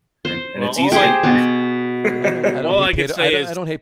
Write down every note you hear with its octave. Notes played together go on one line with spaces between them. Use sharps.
C5
G4 G#4 C5
B2 F#4 D6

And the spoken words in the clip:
and, and Well, it's easy. all I- and- I don't, I don't All I can Pedro, say I don't, is- I don't hate